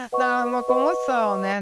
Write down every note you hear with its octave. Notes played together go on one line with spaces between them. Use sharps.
B4 D#5 F#5 C#6
B4 D#5 F#5 C#6
B4 D#5 F#5 C#6